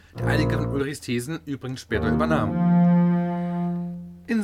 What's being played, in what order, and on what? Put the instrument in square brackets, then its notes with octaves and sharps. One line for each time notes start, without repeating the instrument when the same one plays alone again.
[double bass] A#1
[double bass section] D#2
F3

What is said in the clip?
der einige von Ulrichs Thesen übrigens später übernahm. In